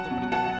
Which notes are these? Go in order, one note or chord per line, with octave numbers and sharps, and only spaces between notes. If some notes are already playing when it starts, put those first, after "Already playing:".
Already playing: F#3 F#5 A5
B2
F#3 F#5 A5